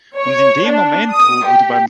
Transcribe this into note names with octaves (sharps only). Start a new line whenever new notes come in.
C#5
D4
D#6
G4